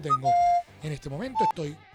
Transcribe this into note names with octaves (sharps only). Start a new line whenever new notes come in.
D#6
F5
A5